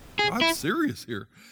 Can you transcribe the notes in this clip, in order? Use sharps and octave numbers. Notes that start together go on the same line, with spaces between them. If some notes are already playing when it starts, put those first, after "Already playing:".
G#4
E4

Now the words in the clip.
God's serious here.